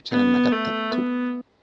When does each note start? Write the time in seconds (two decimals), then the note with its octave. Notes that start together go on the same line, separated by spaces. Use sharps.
0.12 B3
0.52 A3
0.91 B3